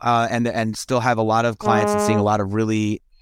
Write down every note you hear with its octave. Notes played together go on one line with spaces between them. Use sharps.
G#3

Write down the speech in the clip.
Uh, and and still have a lot of clients and seeing a lot of really